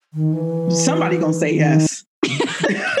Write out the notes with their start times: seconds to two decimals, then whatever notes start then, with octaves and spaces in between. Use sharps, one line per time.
0.14 D#3
0.33 E3
1.51 D#3